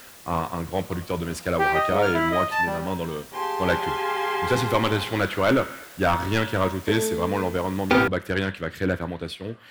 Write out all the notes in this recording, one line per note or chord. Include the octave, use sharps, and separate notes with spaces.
G4
D#5
G#2
F6
E4
D#5
A5
G3
G4 G#4 F5 G#5 A5 C6
A3
A1 C3 B3 G4 F6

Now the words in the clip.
un, grand producteur de mescal à Oaxaca et moi qui mets ma main dans, le, dans la cuve. Donc ça, c'est une fermentation naturelle. Il n'y a rien qui est rajouté. C'est vraiment l'environnement microbactérien qui va créer la fermentation